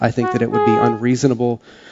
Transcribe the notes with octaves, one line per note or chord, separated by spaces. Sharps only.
F#4
G#4